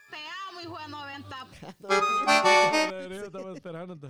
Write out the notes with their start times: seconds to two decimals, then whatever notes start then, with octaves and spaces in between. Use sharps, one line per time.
1.90 G3 G#4
2.01 D#6
2.28 A3 D4 G5
2.45 F#4 D5 A5
2.72 D#4